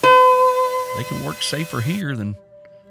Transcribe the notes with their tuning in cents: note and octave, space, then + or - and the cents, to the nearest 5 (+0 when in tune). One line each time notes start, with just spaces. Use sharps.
B4 +45